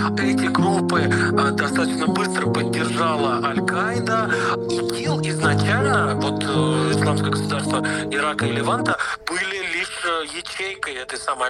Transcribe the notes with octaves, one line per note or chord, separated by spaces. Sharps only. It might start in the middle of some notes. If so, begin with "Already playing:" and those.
Already playing: G#2 F3 G#3
C4
F3
G#2
G#3
C4
F#3
A#2
A#3
F4
F#3
A#2
A#3
F4
D#3
G#2
G#3
D#4
D#3
G#2
G#3
D#4
G#3
A#2
D#4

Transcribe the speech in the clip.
Эти группы достаточно быстро поддержала Аль-Каида. ИГИЛ изначально, вот э, исламское государство Ирака и Леванта, были лишь э, ячейкой этой самой